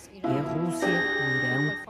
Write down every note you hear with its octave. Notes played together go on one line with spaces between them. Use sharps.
B2 E4 F4
D4 G4 G#4 A#6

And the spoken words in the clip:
É a Rússia, o Irão